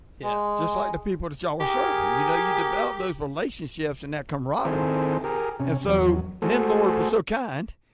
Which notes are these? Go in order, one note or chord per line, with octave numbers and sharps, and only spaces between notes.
G#3
G4 G#4 A#4 G#5
D#3 C4 E4 G#4 A4 C5
G4 G#4 A#4
C3 C#4
E2 F#3
A3 F#4 G#4 A4 C5